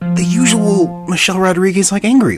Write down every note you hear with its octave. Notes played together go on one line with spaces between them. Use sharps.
F3